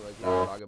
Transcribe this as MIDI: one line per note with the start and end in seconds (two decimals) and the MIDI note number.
0.21 0.43 42